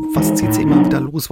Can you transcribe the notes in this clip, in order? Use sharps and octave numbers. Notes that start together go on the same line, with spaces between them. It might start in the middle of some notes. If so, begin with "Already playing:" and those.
Already playing: D#4
E3 G#3
A2
F#3 B3 D4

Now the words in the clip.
Was zieht Sie immer wieder los?